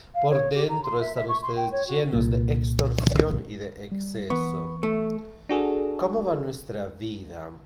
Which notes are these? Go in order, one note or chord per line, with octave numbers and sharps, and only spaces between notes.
F5
C#5
G4
A#5
C6
E5
E5
C#6
C6
G5
C#5
F#4
C2 A#2
G3
E3 B3 C#6
A3
D4 F#4 G#4 A4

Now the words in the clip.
por dentro están ustedes llenos de extorsión y de exceso. ¿Cómo va nuestra vida?